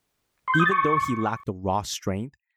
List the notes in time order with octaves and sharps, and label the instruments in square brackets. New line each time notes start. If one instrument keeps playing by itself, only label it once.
[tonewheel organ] C6
G6
D#6
A6
C#6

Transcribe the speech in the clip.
Even though he lacked the raw strength